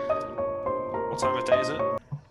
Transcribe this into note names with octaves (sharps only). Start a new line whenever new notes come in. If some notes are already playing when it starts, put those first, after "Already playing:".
Already playing: C#5 C#6
D#5 D#6
C#5 C#6
C5 C6
A#4 A#5
C5 C6
D#5 D#6
C#5 C#6